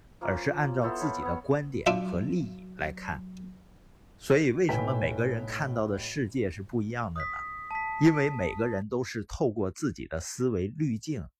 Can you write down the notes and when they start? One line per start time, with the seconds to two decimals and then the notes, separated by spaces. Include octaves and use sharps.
0.21 F3 A#3 C#4
0.83 B3 E4 A4 C5
1.00 C#5 F5 A5 B5
1.22 B3 C#5
1.86 F#3 D4 F4 E5
4.69 B1 A2 B4 G5 G#5 B6
7.16 D#6 B6
7.71 A5 B6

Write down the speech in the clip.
而是按照自己的观点和利益来看。所以，为什么每个人看到的世界是不一样的呢？因为每个人都是透过自己的思维滤镜。